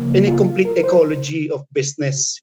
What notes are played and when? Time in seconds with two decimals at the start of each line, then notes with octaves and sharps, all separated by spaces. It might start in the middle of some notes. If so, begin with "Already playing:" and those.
Already playing: C#3 F3 A#3
0.27 F4
0.65 A#4
0.84 C5